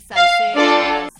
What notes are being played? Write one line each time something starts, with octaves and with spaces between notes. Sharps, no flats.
F5
D4 F4 A4 D5